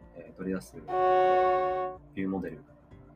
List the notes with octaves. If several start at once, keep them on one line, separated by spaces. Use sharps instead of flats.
F#4 C#5